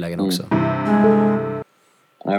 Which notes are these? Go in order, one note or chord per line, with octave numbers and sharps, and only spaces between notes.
G2 C3 E3
G#3
A4